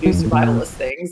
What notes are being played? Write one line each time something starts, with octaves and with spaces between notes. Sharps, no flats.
F#3
F2
E3
A2
A#2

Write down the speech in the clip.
do survivalist things.